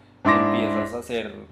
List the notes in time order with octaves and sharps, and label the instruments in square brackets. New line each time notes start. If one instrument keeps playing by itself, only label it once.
[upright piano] G#2 D4 E4 C6 D6 A#6